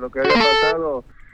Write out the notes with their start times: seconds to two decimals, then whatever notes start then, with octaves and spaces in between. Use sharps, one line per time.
0.25 F#4
0.30 C5
0.35 A#3
0.40 A4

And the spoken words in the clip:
lo que había pasado,